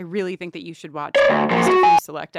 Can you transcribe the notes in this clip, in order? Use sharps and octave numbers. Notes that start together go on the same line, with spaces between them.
C#5 D5
D2
A#2 F3
F#4
F#2 G#5